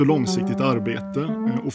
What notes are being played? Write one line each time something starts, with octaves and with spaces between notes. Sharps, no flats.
G3
F#3
G3
A3
A#3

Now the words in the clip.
och långsiktigt arbete och